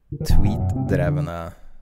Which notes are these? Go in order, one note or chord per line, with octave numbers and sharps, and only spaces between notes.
D3
D#3
E2 B2 E3
E2 E3
F#2 F#3
C3 C4
C4
C#3 C#4
C#4
D3 D4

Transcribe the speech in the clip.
tweet-drevne